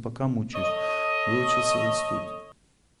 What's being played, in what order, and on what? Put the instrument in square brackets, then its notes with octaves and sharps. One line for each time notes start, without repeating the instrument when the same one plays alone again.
[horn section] A4 C#5 D#5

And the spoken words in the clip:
Пока мучаюсь. Выучился в институте.